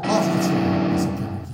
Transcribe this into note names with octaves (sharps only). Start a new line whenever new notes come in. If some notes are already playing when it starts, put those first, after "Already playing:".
D3 F#3 G3 B3 C#4 E4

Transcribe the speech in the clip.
cosa c'è, ma sappiamo chi